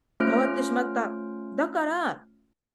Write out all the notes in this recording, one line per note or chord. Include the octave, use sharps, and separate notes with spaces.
A3 C#4 F4 C5 F6 D7